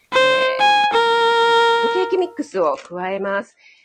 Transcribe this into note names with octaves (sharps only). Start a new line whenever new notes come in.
C5
G#5
A#4